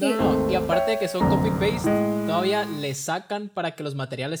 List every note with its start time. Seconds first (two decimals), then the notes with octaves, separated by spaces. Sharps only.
0.19 G#1 D#2 A3 C4
0.72 C#5 E5 G5
1.20 F1 A#1 F#2 D3 C4 A#5
1.84 A2 G#3